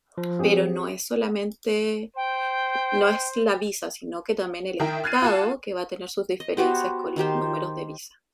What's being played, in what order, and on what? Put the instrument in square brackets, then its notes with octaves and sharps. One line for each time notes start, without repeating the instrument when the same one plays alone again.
[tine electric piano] F3
[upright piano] C4 G4 G#4
[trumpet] C5 [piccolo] G5
[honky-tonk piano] D#3 E4 A#4 G5
F6 F#6 G#6 A6 C7 D#7
F4 F#4 F#5 A5
[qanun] D#5
B3 F#4 G4 C5
D#3 D#4 G4 C5